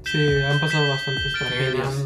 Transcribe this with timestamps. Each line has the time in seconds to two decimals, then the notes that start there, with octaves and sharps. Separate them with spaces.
0.06 G6 B6 E7 G7
0.70 G6 B6 E7 G7
1.34 F6 A6 D7 G7